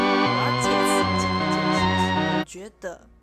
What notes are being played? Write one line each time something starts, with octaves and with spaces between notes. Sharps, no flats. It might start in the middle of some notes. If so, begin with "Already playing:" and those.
Already playing: G3 B3 D4 C#6
B2 C6
G3 B3 D4
F#2
D#3 F#3
F#2 A#5
D#3 F#3